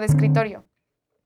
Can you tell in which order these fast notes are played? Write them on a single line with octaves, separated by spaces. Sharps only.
D3 C#4 C4